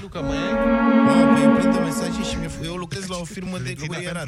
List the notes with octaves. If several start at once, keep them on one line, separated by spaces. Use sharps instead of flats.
A3 A#3 C#4